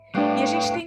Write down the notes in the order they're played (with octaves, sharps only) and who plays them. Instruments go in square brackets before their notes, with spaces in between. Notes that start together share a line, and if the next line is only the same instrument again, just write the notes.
[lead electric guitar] A2 [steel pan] G3 D4 [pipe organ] B4 F5 G5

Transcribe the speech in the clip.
e a gente tem